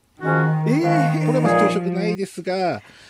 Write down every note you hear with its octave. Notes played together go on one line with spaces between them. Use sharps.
D#3 F3 G#3 C#4 F#4
D#3 F3 G#3 C#4 F#4
A#2 F3 G#3 D#4 G#4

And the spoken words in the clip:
えーこれはまあ朝食ないですが、